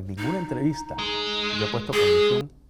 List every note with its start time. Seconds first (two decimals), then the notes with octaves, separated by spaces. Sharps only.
0.18 D#4
0.99 G#3
1.93 G#3 G#4